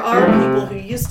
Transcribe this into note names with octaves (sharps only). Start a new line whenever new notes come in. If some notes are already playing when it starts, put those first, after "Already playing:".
F#3
G#3
F3
A3
C3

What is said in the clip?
are people who used